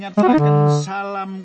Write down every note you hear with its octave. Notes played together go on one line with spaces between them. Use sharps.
G#3
F#4
B3
D#4
D3